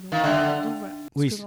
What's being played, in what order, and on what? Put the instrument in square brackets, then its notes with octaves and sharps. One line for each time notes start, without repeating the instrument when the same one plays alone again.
[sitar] D#3 [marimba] F5
[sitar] D3 [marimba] E5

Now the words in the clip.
Donc, euh, donc voilà. Oui,